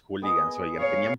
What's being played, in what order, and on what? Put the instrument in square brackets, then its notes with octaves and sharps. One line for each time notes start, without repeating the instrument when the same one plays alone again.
[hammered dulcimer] B3 G#4 D#5
[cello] C#5 F5